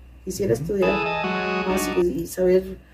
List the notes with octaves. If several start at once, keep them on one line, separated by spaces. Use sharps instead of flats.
E3 G#4 A4 D#6
D#5 G#5 A5
F#3 G#3 F#4 D#6
D4 D#4 F#4